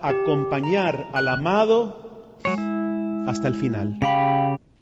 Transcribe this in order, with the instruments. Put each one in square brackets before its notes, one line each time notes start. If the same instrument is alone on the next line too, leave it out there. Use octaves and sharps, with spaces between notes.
[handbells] G4
A#5
F#6
[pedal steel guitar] F#3 C#5 [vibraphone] G#3
[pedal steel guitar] E4
[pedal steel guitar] C#3 G4 B5 [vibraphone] F5 G5